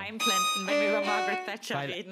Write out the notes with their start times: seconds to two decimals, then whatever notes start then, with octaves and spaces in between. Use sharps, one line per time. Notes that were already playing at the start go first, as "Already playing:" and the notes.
0.20 D#6
0.67 D4
1.04 F#4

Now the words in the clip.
einblenden, wenn wir über Margaret Thatcher weil reden.